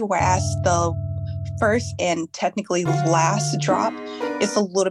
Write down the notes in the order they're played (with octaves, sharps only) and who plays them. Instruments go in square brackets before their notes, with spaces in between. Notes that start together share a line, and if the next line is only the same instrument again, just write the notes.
[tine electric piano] E2 G2 C#3 E5
[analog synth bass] D3 [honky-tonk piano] F4 F#4 F5
[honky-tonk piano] G#2 D#5 [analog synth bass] B3
[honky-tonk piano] D4 A#4 B4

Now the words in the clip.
whereas the first and technically last drop is a little